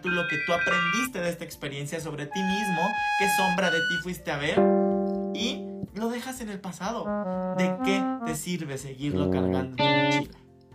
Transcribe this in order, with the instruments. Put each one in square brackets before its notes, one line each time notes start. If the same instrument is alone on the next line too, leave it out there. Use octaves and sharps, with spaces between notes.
[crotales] F6 G6 D#7
B6 D#7
D7
G6 D#7
D6 F6 B6 F7
D7
[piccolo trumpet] G#5
G#5
F#6
[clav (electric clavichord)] G3 F4
[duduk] G#3
F#3
F#3
C4
A#3
[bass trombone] F#2
[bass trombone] C#3 [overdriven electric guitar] D4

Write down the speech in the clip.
tú lo que tú aprendiste de esta experiencia sobre ti mismo, qué sombra de ti fuiste a ver y lo dejas en el pasado. ¿De qué te sirve seguirlo cargando en tu mochila?